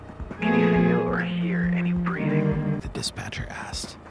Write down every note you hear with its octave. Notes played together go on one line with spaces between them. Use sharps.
A#2 F3 A3 B3 G#4
F3
D3 D#3 G3 A#3